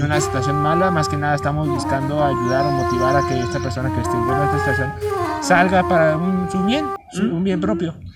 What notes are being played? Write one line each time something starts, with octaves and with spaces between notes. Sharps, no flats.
F4
G4
F4
C#4
D#4
D#4
F4
D#4
F4
G4
G#4
G#4
G4
F4
D#4
C#4
D#4
F4
G4
F4
G4